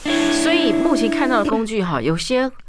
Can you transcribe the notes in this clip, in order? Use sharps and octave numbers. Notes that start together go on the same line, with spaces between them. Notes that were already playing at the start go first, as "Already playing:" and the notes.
D4 E4 C#5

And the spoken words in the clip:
所以目前看到的工具哈，有些